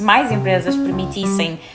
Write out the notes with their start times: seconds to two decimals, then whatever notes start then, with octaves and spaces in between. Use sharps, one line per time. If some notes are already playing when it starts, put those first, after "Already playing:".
0.18 F#5
0.30 C3
0.68 C#4
0.91 C#2
1.23 G3